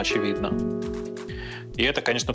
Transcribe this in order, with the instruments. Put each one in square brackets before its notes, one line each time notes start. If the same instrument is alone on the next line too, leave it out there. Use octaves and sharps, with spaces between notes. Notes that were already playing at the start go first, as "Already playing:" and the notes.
Already playing: [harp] E4
F#4 G#4
[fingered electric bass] A2 F#3 A#3
[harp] G#4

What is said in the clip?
очевидно. И это, конечно,